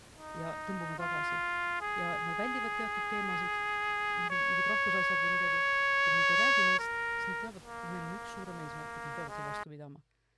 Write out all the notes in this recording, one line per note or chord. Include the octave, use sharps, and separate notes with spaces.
D#4
F4
G#4
C#5
A#4
A#3
A#3
G#3